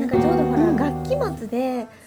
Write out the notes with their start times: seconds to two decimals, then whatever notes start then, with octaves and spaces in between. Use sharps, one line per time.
0.13 D#2 B3 C4 F#4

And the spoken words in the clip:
なんかちょうどほら、うん。学期末で